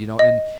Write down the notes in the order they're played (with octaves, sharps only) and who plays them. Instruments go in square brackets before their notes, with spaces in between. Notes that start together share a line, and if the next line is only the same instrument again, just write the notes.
[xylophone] D#5